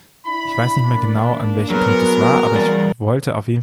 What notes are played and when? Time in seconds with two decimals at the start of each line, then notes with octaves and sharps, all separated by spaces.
0.25 D4 E4 B5
0.84 A#3 D4
1.70 F#3 B3 F#4 G#4 A#4
2.55 E2 G3 D5